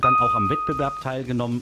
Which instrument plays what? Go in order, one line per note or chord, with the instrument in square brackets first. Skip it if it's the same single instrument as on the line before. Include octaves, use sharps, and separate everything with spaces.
[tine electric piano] D#6